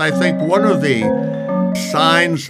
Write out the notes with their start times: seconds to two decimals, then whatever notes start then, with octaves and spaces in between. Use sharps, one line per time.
0.08 F#3 C4 C#5
0.24 D#5
0.40 D#5
0.55 F#3 A3 C4 C#5
1.02 D#3 A3 C4 C5
1.17 C#5
1.34 C#5
1.49 F#3 A#3 C#4 C#5
1.72 D#5
1.89 D#5
1.96 F3 C4 C#5
2.12 C#5